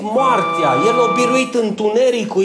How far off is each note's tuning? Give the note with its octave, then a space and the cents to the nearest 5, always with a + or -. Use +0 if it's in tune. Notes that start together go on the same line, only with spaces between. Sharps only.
E3 +0 D6 +0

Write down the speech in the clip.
moartea, El a biruit întunericul,